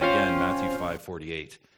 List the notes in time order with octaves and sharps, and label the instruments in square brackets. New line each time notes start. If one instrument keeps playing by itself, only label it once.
[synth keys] C4 C#4 F4 C5 F5